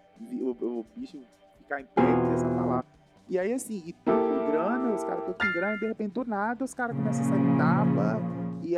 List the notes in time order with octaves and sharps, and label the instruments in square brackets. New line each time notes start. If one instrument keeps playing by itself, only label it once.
[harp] E2 B2 C4 F4 G#5
[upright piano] A#3 E4 G4 A4
F6 A6 C7
[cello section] A#2 C#3 F3